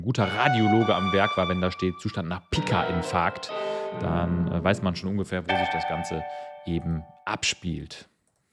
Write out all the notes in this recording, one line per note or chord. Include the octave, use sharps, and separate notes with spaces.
F#5
D6
B1 D3 B4 A#5
A#4 B4 E5 F#5 G5
C5
G4 A4 D#5
F#2 B2 F3 G#3
D5 F#5 G5 A5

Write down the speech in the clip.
guter Radiologe am Werk war, wenn da steht Zustand nach Pika-Infarkt. Dann äh, weiß man schon ungefähr, wo sich das Ganze eben abspielt.